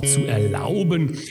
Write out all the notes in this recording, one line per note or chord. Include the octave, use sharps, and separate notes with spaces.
C#3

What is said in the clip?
zu erlauben.